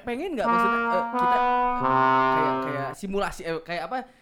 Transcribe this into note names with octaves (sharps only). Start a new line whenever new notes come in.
A#3
B3
C3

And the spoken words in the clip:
pengen nggak maksudnya eh, kita eh, kayak kayak simulasi eh, kayak apa?